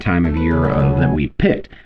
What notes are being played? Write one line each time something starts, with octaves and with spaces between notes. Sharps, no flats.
A3
B4
C#3
F#3
B2
G#5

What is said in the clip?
time of year uh, that we picked